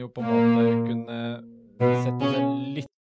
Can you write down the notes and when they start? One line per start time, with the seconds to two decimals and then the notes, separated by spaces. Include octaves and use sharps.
0.21 A#2 A#3
1.81 B2 B3
2.20 C#3 C#4